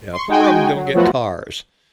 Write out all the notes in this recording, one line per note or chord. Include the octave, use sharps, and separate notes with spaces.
C6 C#6
G#3 D#4 F#4 G5 G#5
F#3
F3 F#3 A3 B3 F4 F#4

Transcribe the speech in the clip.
yeah, four of them don't get cars,